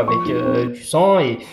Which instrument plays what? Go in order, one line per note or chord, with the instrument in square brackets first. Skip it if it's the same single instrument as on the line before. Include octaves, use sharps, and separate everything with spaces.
[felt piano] F3 C#6
D#4
C4